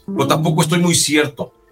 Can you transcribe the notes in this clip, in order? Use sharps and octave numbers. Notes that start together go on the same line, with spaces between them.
G3
E4
C#4
D#3